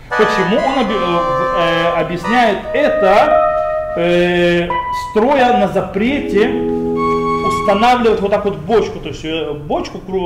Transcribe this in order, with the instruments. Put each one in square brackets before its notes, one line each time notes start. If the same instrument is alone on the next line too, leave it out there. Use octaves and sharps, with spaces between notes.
[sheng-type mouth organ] B4 D5 D#5 F#5 G#5 A5
B5 C6
C4 D5
B4 D5 A#5 B5 D#6
[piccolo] D#5
[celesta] F5 E6
[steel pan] B5
F#5
[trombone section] E2 G#4
[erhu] C#6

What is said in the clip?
Почему? Он э, объясняет это, э, строя на запрете устанавливать вот так вот бочку, то есть э, бочку